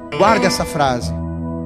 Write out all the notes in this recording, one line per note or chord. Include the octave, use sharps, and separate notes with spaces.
D3
F#3
C4
B3
D4